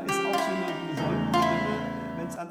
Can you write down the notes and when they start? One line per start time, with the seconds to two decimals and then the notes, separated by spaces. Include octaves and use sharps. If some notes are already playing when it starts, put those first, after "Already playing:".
Already playing: F3 G#3 C#4
0.09 G4
0.33 F4
0.38 E4
0.68 D#4
0.97 E2 C#3 E3 A3 D#4
1.34 F4
1.42 E4